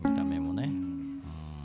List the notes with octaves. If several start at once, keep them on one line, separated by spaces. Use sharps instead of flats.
C#4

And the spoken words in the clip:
うん。見た目もね。